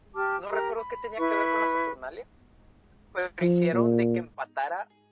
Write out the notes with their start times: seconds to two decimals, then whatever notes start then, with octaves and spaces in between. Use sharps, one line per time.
0.15 G4 A5 D6 F6
0.49 G4 A#4 A#5
0.75 B5
1.17 E4 B4 C#6
3.41 F3
3.73 A#2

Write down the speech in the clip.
no recuerdo qué tenía que ver con la Saturnalia, pero hicieron de que empatara